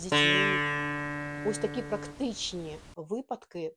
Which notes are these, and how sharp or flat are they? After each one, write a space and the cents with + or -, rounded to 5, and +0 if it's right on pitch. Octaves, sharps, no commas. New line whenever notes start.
D3 -10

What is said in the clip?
дітьми. Ось такі практичні випадки,